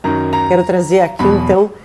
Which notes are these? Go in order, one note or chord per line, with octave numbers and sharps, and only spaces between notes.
F#2 D#3 F#3 A#5
A#5
E2 B2 F#3 B5